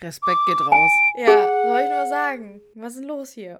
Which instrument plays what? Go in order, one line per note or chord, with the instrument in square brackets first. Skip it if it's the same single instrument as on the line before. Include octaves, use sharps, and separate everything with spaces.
[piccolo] D6
[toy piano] G#5 [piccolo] D7
[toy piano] G#4 [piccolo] F#5